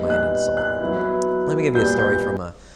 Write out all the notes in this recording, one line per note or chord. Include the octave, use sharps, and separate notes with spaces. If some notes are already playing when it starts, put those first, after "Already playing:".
Already playing: A#2 G3 B3 D#4
F#6
F#6
F#3 B3 E4
A#2 G3 B3 G6
G6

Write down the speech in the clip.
mind, and soul. Let me give you a story from a,